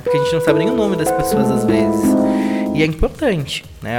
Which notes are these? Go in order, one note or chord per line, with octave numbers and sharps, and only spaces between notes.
B4
E4 A4
C5 F#5
G#3 A3 A4
G#3 E4 F4
G#3 C4 D#4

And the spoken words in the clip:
Porque a gente não sabe nem o nome das pessoas às vezes. E é importante, né?